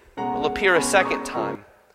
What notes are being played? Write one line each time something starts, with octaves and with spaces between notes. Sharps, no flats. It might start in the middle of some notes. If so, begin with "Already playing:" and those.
B2 G#3 C#4 F#5 A#5
B2 G#3 C#4 G#5 B5
D#6
A#5 C#6
C#3 F3 A#3 A#5 C#6